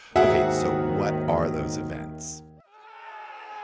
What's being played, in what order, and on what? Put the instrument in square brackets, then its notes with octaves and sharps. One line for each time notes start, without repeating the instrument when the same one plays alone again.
[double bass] D#2 D#3 [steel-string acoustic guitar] G#2 F#4 [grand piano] G#4 E5 F#5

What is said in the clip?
Okay, so what are those events?